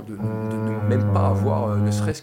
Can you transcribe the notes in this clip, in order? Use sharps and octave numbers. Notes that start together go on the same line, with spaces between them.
A2
G#2
G2
G#2
G#2